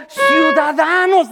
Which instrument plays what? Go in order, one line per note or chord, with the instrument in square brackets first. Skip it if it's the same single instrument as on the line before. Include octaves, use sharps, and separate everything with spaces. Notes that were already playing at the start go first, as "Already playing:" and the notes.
[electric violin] C#5